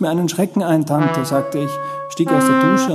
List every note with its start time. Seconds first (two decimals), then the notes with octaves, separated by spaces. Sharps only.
0.98 E3
1.32 C#5
2.27 C4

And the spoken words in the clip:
mir einen Schrecken ein, Tante, sagte ich, stieg aus der Dusche